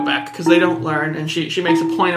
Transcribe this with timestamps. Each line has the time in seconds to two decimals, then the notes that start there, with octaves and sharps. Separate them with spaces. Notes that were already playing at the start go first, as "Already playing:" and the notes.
Already playing: D4
0.46 E4
1.68 E4